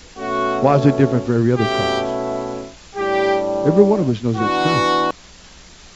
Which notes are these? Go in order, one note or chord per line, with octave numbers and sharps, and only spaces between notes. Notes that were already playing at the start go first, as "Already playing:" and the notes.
B2 A3 C#4 F#4
B2 A3 C#4 E4 G4
A2 G3 D4 G4
E3 B3 D4 F#4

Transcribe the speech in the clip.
Why is it different for every other promise? Every one of us knows it's true.